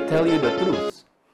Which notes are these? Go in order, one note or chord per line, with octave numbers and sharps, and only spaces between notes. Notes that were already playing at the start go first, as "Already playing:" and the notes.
Already playing: G#3 C#4 F4
G#3
A4
C#4 F4 A4
A4
G#3 G#4